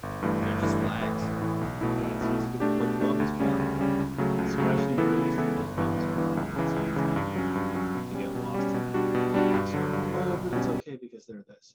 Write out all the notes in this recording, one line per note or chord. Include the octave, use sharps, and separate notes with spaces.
G1
G2 E3 A3
G1
G2 E3 A3
A1
A2 E3
A1
A2 E3
B1
B2 A3 E4
B1
B2 A3 E4
B2
A3 D4 G4
B2
A3 D4 G4
D2
C#3 G3 C#4
D2
C#3 G3 C#4
C#2
C#3 F#3 A3
C#2
C#3 F#3 A3
C#3
E3 B3 E4 A4
C#3
E3 B3 E4 A4
G1
G2 E3 B3
G1
G2 E3 B3
C#2
C#3 E3
C#2
C#3 E3
G2
F#3 C#4
G2
F#3 C#4
B2
G3 C#4
B2
G3 C#4
B2
G3 D4 F#4
B2
G3 D4 F#4
G2
D3 F#3
G2
D3 F#3
B1
B2 G3 C#4